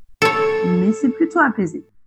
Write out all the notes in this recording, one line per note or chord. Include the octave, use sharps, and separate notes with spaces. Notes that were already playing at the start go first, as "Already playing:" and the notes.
A4 C#5